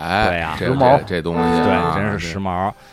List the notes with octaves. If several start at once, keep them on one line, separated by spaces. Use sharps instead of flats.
B3 A4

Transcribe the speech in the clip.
对呀这时髦这这东西，对，啊真是时髦。